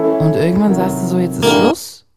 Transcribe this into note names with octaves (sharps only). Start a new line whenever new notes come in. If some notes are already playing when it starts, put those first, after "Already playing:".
Already playing: E3 A3 C#4 E4 A4
C3 D#3 F#3
G#2 E3 A3 A#3 D4 G4